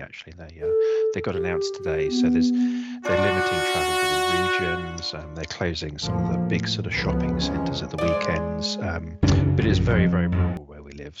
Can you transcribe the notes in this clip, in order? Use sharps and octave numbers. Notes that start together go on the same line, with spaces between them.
A4
G4
G4
B3
D4 F4 F#4 D5
A1 F2 D3 F3 A#3
A2
C#2 D3 F3 F#3 B3
C3 E3 F3 G#3 C#4
G#3 D5
F#2 C#3 C#4 D4
A#1 F#2 A#2 C#3
F2
F2 G#2 F3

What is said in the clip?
Actually, they uh, they got announced today. So there's they're limiting travel within regions. Um, they're closing some of the big sort of shopping centres at the weekends. Um, but it's very very rural where we live.